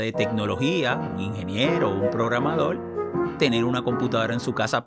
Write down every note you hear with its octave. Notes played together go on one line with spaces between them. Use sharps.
D#2 D#3 A#3 B4 D#5
B4
F#2 D#3 A#3
C#2 C#3 F3 B3 F4 A#4
G#4
B4 D#5
A#4
F#2 F3 A#3 G#4
F#4
G#4
D#2 C#3 F3 F4
F4
F1 F2 C#3 G#3 F#4
B4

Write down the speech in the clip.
de tecnología, un ingeniero o un programador, tener una computadora en su casa